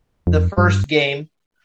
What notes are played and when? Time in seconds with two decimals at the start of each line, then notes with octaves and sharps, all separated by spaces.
0.27 F2
0.58 G2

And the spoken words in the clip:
the first game.